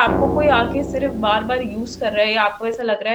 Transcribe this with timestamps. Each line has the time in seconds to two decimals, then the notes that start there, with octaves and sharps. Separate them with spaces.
0.07 C2 F#2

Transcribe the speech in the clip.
आपको कोई आके सिर्फ़ बार बार use कर रहा है या आपको ऐसा लग रहा